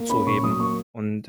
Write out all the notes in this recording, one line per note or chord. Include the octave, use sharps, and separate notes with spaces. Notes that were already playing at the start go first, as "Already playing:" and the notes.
Already playing: A#3
C#4 B5
A#2 C#6
F#3 D#6
A#3 C#6